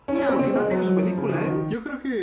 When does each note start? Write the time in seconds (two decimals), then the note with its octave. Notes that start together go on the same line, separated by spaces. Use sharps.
0.08 C#4
0.19 C#4
0.29 C4
0.39 C4
0.55 G#3
0.71 F#3
1.03 F3
1.18 C#3
1.29 F3
1.33 D#3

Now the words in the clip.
No. Porque no ha tenido su película, ¿eh? Yo creo ¿Es